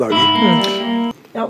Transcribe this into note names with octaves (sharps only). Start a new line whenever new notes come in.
G#2 E4
A#3
G3
A#3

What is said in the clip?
dager. Mm. Ja,